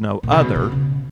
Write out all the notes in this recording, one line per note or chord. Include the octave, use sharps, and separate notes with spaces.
A#2
C#3
B2
B2
C#3